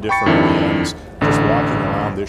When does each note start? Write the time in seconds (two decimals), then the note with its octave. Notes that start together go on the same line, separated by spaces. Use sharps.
0.09 G5 B5 C#6 A6 C#7
0.26 F2 D#3 D4 E4
1.21 A1 D3